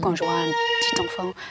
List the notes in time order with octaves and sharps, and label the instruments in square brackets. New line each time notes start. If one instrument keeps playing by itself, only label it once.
[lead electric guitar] A#4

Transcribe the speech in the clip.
quand je vois un petit enfant